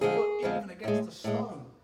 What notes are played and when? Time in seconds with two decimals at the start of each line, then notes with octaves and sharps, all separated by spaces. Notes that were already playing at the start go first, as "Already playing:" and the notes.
0.01 F2 D3 F3 G#3 G#4
0.42 F2 D3 F3 G#3
0.84 A2 G#3
1.24 A2 G#3